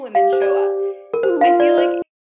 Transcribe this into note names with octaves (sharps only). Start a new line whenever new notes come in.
G4 F5
C5
D5
A#4
G4 C5
F4
D4
F5
F4
D5
C5